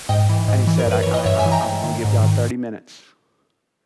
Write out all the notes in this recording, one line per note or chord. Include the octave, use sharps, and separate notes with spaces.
G#2 D#5 G5
E3
G#2
E3
A#4
G2 B4
E3 C#5
D#5
G2 C#5 E5
E5 G#5
E3
G5 A#5
G#2
D#3
G#2
D#3